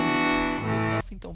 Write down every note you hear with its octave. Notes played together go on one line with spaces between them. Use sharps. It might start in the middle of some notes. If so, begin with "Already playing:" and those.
Already playing: E3 B3 D4 F#4
A2 E3 A3